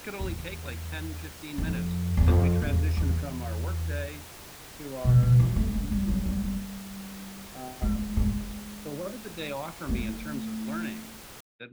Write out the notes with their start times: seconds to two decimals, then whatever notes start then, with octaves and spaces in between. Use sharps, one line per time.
0.20 E2
1.58 F2
2.17 E2
2.27 F2
2.62 E2
2.97 E2
5.05 B2
5.23 B2
5.40 E3
5.56 A3
5.74 G#3
5.92 G3
6.08 F#3
6.25 G3
6.44 G3
7.82 G#3
8.17 G#3
9.89 A3